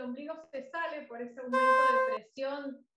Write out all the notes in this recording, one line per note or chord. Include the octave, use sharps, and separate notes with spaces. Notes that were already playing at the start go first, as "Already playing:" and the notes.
C5